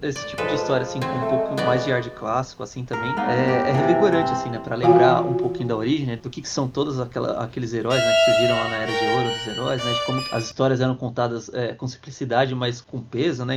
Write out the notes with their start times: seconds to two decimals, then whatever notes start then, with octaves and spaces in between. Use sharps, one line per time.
0.16 D5
0.38 F3 G#3 A4 B4
1.01 F#3 C4
1.21 A3
1.39 G#3
1.57 B3 F#4 D5
2.93 A#4
3.17 A#3 B3 D#4
3.48 G4
3.74 C3 E3
4.12 C4
4.82 E3 F4 F#4 F5 G#5
7.90 E5 F6
8.51 F#4
8.85 A#4 G5
9.25 F#6
9.78 D5
10.18 D#7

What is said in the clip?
esse tipo de história, assim, com um pouco mais de ar de clássico, assim, também, é, é revigorante, assim, né, para lembrar um pouquinho da origem, né, do que, que são todos aquela, aqueles heróis, né, que surgiram lá na Era de Ouro dos heróis, né, de como as histórias eram contadas é, com simplicidade, mas com peso, né?